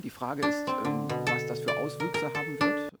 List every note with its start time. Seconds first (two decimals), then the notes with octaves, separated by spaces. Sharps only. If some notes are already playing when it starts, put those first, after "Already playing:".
0.42 D4
0.67 C4
0.85 D3
1.09 B2
1.27 A4
1.68 D5
2.00 A#4
2.14 A#4
2.35 A4
2.61 D4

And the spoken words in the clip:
Die Frage ist, ähm, was das für Auswüchse haben wird.